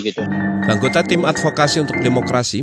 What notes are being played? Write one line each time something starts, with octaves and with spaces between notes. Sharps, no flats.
G#1 G2 D3 A6
A#6
A6
A#6
C7
B1 B2 G#3 B3 D4
A#6
A6
F#2 D3 F3 A#3 C#4 C7
B6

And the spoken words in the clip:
gitu. Anggota tim advokasi untuk demokrasi